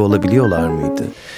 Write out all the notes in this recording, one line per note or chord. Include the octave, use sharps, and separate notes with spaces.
D4
C#4
G6
B3
G#4
C#4
A#3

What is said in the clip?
olabiliyorlar mıydı?